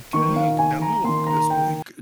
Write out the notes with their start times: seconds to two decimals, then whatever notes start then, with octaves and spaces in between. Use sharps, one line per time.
0.13 D#3 A#3 C#6
0.36 F5
0.58 G#5
0.82 A#5
1.04 D#3 A#3 C6
1.27 A#5
1.50 G5